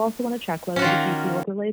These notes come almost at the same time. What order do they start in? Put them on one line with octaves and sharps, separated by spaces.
C#4 F#4 F4 D#3 A#3